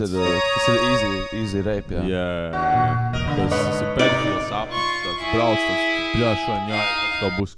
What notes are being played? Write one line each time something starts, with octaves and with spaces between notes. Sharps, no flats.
C#5 A#5 D#6
D3 F#4
A#2
E1 A#4 D#5
D3 A#3 D4
G#2 A4 B4 C#5 D#5
C3 D#4 D5
F4 C#6
E4 G#4
D#4 F5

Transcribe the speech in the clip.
bērns. ir, uh, tas ir easy, easy rape. Jā. Jā. Kas tas ir pedofils sapnis. Tāds brauc, tāds bļāšana, jā, tad atkal būs